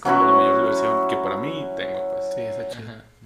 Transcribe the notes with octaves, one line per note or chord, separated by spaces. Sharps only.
F#3 C#4 E4 F#4